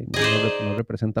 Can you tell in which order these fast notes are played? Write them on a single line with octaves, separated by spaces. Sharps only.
D#5 G#4 D#4 D5 C5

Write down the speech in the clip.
no, no, representa